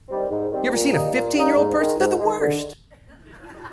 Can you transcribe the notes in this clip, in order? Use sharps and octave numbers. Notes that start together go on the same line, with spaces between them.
D#3 G3 C4
G#2
D#3 G3 C4
A#2
G3 A#3 D#4
A#2
G3 A#3 D#4
G#2
D#3 G#3
G#2
D#3 G#3
D3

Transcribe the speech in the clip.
You ever seen a 15 year old person? They're the worst.